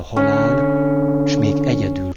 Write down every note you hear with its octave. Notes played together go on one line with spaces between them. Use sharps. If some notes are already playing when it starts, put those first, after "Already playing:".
D3 C#4